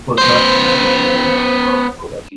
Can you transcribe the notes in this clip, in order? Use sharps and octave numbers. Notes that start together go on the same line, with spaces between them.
B3 C5